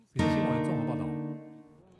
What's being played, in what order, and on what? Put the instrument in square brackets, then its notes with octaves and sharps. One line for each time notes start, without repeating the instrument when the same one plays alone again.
[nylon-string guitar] D3 A3 A#3 D#4 A#4